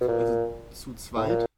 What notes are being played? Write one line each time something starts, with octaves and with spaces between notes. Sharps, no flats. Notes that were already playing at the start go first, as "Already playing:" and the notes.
B2
A#2
A2
A#2